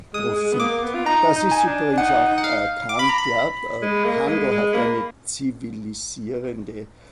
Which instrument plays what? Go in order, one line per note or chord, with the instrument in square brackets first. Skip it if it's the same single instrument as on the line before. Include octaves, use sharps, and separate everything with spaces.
[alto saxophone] G#3 [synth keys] D#6
[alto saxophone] G#3
B3
[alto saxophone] A#3 [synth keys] D6
[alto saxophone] B3
F4
[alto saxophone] D#4 [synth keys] A#5
[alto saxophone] D#4
[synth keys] G#5
[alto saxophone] D4
D4
[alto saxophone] D#4 [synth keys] F#5
[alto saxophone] D#4
[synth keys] F#5
F5
D6
B5
A#5
B5
[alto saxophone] G#3
A#3
G#3
G#3
[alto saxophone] A#3 [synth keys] B5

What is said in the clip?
Profit. Das ist übrigens auch äh, Kant, ja. Äh, Handel hat eine zivilisierende